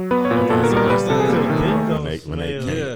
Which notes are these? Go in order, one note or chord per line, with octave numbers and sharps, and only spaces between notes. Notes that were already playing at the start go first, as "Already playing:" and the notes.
Already playing: F#3
B3 B4
C#5
A#2
B4
A#2 A4
A#4
G3
A#4
G3 B4
C3 A4
G#4
A#3
D#3
A3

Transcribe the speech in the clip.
Like I'm about you know say what I'm that's saying? Like, part when don't they when they can't, Yeah.